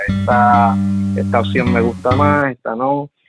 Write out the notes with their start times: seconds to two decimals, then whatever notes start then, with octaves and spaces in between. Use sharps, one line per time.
0.08 G2 G3
0.31 G#2 G#3
0.53 G2 G3
1.58 F3
1.66 F#2 F#3
2.11 G2 G3